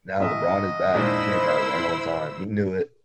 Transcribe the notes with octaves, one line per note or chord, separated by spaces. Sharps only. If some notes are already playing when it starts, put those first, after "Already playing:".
A1 D#5 E5
A#1 G#3 D#4 E4 C5 E6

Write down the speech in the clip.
Now LeBron is back. Yeah. He came back right on time. He knew it.